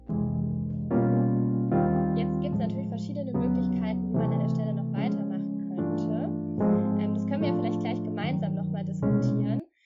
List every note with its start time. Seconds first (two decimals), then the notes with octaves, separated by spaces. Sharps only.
0.09 F2 C3 E3 G#3
0.91 B2 G3 A#3 C#4 F4
1.71 D#2 D#3 G3 C4 F4
2.52 A2 F3 G#3
3.34 D#2 C#3 F#3 B3
4.14 C3 E3 A3
4.96 C#3 F3 G#3 C#4
5.77 G2 E3 A3 D4 F4
6.58 G#2 F3 G#3 C4
7.39 A2 F3 A3 D4 F4
8.21 G2 D#3 F#3
9.02 C2 B2 G#3 C#4